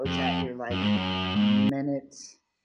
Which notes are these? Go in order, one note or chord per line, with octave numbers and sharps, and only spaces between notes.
F2
F#2
G#2
F#2
G#2